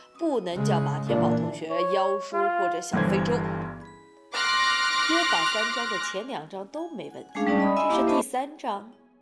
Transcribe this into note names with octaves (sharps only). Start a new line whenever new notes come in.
C#3 G#3
A#2 E3 D4
C#5
F4
G1 G2 E3 C5 G#6
C6 D6 F6 F#6 A#6
G#3 A3 C#4 D4 G#4 F5
G3 C#4 D#4 D5 A5
D#5 B5 D#6
D#5 E5 G#5 B5 C6 E6
A#3 E4 G4 E5 F5 D6
C5 D#5 A5 B5 C#6 D6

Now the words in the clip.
不能叫马天宝同学妖叔或者小非洲。约法三章的前两章都没问题，就是第三章，